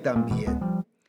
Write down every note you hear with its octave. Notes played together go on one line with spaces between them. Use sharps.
A#2
F#1 B2 E3
D1 C#2 G#3 B3
F3 G3